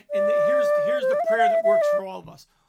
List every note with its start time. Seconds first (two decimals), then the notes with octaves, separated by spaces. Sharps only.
0.11 D5
1.01 C5
1.13 D5
1.20 F5
1.25 E5
1.38 F5
1.51 E5
1.64 E5
1.82 D5